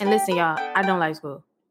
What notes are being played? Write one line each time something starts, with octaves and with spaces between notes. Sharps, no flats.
D4 G4 B4
B4
B3 D4 A4 G5
G5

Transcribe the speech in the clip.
And listen, y'all, I don't like school.